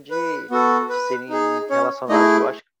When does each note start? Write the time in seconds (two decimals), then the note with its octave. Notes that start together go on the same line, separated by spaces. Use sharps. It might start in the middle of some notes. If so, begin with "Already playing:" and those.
0.11 B4
0.50 B3 F#4 A4
0.89 B4
1.29 D#4 G#4
1.70 C#4 C#5
2.09 A3 D#4 E4 G#4 D#5